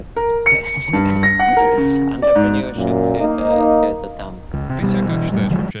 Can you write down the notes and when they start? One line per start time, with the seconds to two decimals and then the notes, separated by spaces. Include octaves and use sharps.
0.16 A#4
0.46 C#7
0.93 G2
1.23 A#6
1.39 F#5
1.57 A#4
1.77 C#3
2.22 D5
2.35 G#2
2.76 F#2 A#2
3.19 A#3 D#4
4.53 C#2
4.69 C3
4.82 B2 G3
5.09 B2 E3
5.32 F#2 A2 G3
5.50 D3 F3 F#3 G#3